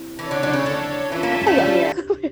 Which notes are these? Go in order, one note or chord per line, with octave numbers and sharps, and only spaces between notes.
E3 D4 A4 C#5
D3
D3
C#3
D3
E3 C#4 F4 A4 E5
A#3
A3
G3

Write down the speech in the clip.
Uh, apa ya yeah.